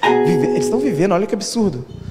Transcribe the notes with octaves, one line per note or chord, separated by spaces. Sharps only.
B2 G#4 G#5 A#5